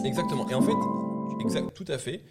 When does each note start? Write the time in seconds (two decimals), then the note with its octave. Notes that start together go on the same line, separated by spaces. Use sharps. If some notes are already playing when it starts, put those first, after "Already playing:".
Already playing: A2 G3 C4 G5
0.16 B5
0.58 A2 G3 C4 C6
0.70 B5
0.81 C6
1.43 F#3 A3 C4